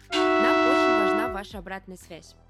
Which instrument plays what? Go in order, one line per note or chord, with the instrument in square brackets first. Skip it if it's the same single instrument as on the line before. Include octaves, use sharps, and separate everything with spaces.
[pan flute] D#4 [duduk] F#4 [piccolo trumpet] E5